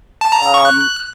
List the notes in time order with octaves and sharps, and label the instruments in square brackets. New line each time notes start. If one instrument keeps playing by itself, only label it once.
[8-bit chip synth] A5
A#5
A#5
C#6
F#6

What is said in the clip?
um,